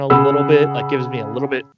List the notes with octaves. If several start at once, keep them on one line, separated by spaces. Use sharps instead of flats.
C#3 G#4 F#5 B5 E6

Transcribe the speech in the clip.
a little bit, like gives me a little bit